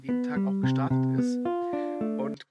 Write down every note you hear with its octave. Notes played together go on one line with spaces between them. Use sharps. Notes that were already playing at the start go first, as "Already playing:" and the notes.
B3
G3
C3
C3
B3
F4
D4
A3